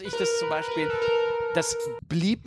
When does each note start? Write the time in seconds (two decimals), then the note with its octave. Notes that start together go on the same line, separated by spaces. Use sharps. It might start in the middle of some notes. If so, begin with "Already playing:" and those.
0.05 B4
0.13 A#4
0.43 B4
0.68 B4
0.71 A#4
0.90 A4
1.02 A#4